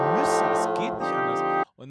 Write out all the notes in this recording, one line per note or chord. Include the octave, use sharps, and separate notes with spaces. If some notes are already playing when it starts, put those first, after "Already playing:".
Already playing: A2 F3 A3 D#4 G4
D3 F3 C4 D#4 G4